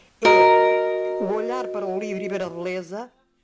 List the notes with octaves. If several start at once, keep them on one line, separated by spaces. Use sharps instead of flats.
F#4 A#4 D#5